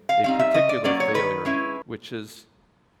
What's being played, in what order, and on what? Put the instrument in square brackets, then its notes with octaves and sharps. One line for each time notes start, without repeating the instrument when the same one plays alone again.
[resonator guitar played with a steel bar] F5
G3 C4 D#4 F5
E5
C#3 D#5
D5
F#3 A#3 C#4 D5
C#5
D#3 B4
G#3 C#4 E4